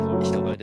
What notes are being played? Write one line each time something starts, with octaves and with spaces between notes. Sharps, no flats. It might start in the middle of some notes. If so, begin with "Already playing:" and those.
Already playing: F#1 A3
F#3